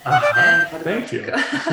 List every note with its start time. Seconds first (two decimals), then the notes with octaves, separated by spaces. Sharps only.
0.10 F#5
0.22 D5
0.33 G6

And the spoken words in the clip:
Uh-huh. And Thank you.